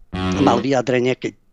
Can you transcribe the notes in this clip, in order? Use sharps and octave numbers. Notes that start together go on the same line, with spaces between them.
F#2
G2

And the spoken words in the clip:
mal vyjadrenie, keď